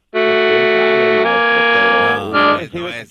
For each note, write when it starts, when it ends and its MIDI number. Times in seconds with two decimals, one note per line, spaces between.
0.15 1.24 57
0.15 1.24 66
1.25 2.14 58
1.25 2.14 80
2.34 2.52 56
2.34 2.52 62
2.34 2.52 89